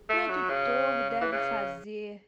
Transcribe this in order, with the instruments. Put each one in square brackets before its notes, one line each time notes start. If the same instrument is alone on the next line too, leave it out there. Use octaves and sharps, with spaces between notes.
[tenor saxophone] A3
F#3
C#3
C#3
E3
C#3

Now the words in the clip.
produtor deve fazer